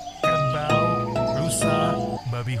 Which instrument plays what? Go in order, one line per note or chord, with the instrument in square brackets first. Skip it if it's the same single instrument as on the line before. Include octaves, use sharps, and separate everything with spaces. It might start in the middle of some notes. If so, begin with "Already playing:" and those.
[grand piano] B1 [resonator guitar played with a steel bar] D#5
[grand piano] A#2 G#3 B3 E4 [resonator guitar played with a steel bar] D#5
[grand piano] B1 [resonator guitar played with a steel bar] E5
[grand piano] A#2 G#3 B3 E4 [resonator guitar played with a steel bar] D#5